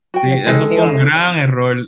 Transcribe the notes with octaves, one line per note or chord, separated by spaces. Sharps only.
F#4 G5
G#3 A4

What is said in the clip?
Sí, eso fue un gran error.